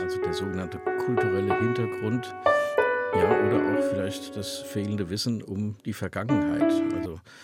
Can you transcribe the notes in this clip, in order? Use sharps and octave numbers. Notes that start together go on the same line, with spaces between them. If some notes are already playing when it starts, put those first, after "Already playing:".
Already playing: F#4
G#4
F#4
F#4
F#4
D5
B4
A4
G#4
F#4
D4
C#4
D4
E4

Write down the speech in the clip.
also der sogenannte kulturelle Hintergrund ja, oder auch vielleicht das fehlende Wissen um die Vergangenheit. Also